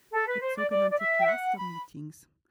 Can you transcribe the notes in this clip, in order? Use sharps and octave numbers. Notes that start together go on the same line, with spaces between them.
A4
B4
C5
D5
D5
D5
E5
G5
F#5
B5